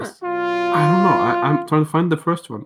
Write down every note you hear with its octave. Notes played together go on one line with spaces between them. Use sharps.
B2 F#3 F4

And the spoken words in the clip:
this? I don't know. I, I'm trying to find the first one.